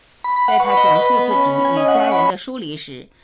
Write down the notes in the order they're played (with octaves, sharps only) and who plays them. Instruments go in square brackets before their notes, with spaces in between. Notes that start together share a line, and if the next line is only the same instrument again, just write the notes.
[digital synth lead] B5
B5
F#5
[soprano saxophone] B4 [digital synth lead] C#6
[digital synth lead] B5
[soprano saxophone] D#5
[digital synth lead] B5
[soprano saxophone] B4 [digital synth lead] B5
[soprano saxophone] B3
C#4
[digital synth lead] G#5
D#5
F#5
[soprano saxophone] C#4 [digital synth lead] F#5
[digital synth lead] C#6
B5